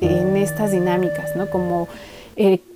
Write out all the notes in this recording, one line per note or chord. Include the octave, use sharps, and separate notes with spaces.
F2 D#3 D5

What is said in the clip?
estas dinámicas, ¿no? Como eh,